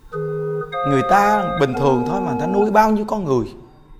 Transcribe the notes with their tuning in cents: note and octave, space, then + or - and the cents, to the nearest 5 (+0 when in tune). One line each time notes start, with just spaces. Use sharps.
D#3 +0 G#4 +0 B4 +30
C5 +15 F5 +10 D#6 -10
B3 +0 A#4 +0 G#5 +45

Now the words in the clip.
người ta bình thường thôi mà, người ta nuôi bao nhiêu con người